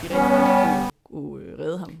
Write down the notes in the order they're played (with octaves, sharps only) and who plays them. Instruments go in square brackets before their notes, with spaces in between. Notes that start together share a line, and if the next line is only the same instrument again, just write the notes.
[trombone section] G3 B3 [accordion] C#4